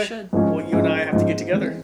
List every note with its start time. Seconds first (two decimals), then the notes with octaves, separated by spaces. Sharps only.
0.33 G#2 F3 G#3 C#4
0.73 G#2 F3 G#3 C#4
1.13 G#2 F3 G#3 C#4
1.52 E3 G#3 C4